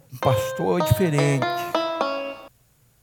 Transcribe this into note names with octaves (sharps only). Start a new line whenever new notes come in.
C5
D#4
E3
F4
E4
C#4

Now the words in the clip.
Um pastor é diferente.